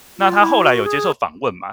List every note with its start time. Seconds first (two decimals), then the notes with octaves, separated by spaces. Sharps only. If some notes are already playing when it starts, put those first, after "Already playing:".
0.19 F4
0.41 E4
0.62 F#4
0.85 G#4